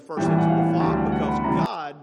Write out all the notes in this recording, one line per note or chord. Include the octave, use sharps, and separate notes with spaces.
A#1 A2 E3 G3 G5
G#5
F#5
F5
D2 D3 G3
F#5
B5
C3 E3 G3 A#5